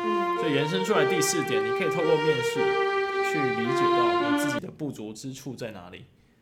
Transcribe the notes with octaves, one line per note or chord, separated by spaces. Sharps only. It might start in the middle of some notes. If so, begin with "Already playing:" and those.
Already playing: F4
A#4
G4
G4
A#4
G4
G4
F4
D4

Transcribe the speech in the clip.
嗯，所以延伸出来第四点，你可以透过面试去理解到你自己的不足之处在哪里。